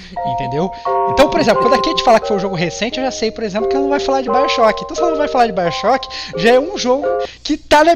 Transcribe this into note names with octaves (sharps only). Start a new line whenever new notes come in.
C5 F5 A#5
G4 C5 F5 A#5 C#6
G4 C5 G5 C6
A#4 C#5 G5
D#4 G#4 D#5
G4 C5 F5
A#4 C#5 G5 C6
G4 A#4 D#5
C5 G5 C6
D#4 G#4 C5
G#4 C5 F5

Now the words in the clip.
entendeu? Então, por exemplo, quando a Kate fala que foi um jogo recente, eu já sei, por exemplo, que ela não vai falar de Bioshock. Então, se ela não vai falar de Bioshock, já é um jogo que tá na